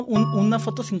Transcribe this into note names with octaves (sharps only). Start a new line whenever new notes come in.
D3 C#6